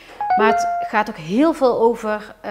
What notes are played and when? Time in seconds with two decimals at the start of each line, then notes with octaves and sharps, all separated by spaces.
0.21 G#5
0.30 F#5
0.40 G#4
0.50 F5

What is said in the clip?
Maar het gaat ook heel veel over